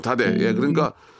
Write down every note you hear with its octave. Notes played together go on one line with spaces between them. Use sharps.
A#2 F#3 A3
E3